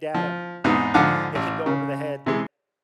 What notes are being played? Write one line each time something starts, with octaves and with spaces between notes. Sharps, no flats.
F3
E2 G#2 C3 B3 D#4
G#2 D3 F3 F5 F#5 D6
A1
C#3
C3 E3 G#3